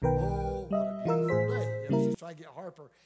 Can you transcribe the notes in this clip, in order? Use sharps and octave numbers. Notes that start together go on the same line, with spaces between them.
B1 B2 D#3 A#4 B4 G5
G3 D#5 E5
E3 F4 A#4 E6
A2 G#4 C5 B6
C#3 G3 A#3 E4 A#4